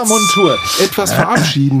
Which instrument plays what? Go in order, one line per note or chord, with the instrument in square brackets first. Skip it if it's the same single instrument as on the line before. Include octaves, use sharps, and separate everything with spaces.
[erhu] D6